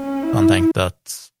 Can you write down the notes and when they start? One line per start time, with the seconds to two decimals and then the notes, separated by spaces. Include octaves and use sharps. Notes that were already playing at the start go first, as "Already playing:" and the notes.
Already playing: C#4
0.23 E4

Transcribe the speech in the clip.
For han tenkte at